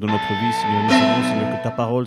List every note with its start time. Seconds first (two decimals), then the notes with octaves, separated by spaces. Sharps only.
0.08 B1 A4
0.88 A3 B3 E5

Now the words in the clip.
de notre vie, Seigneur. Nous savons, Seigneur, que ta parole,